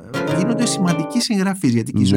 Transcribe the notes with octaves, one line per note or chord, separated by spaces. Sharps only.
C#3 F3 A3 F4 B4 C5
C#3 E3 D#4
G4
D4 G5 C6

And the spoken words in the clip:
γίνονται σημαντικοί συγγραφείς γιατί και η Ναι.